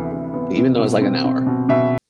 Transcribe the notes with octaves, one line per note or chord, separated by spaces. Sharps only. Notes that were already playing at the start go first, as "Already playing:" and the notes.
Already playing: D2 C3 E3 B3
D2
B3
C3
B2
C4
C4
B2
B2 E5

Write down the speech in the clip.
even though it's like an hour.